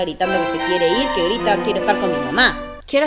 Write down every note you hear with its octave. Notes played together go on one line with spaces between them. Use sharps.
E4 C5 G5 E6
G5 A#5 C6
C4 D5
F3 B3 D#5
B3 D4 D5